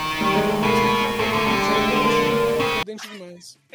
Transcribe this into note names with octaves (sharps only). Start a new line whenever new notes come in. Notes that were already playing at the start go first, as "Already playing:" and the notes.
Already playing: D#3
G3
G#3
A3
B2 A#3
A#2 A3
D3
D3 G3
G#3
A3
B3
A#3
A#3
C#3 C4